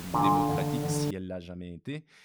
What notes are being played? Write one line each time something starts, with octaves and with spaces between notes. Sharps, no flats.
A#2 D3
D3
D3